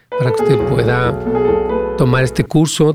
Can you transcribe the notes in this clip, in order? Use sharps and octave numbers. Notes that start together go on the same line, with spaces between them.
B4
A4
B2 G#4
B1
A3
B1
B2 A4
G#4
B1 A4
A3 B4